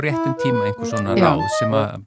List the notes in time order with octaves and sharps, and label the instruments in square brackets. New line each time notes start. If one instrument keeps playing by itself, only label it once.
[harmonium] E4
B4
B4
A#3
D5
A#2
A5
D#5
C#3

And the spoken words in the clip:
réttum tíma einhver svona Já. ráð sem að